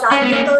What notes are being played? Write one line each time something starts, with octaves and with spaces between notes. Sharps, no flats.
C#4
B3
A#3 C#4